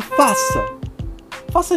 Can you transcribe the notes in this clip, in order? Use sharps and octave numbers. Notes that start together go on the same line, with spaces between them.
C5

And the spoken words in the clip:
faça. Faça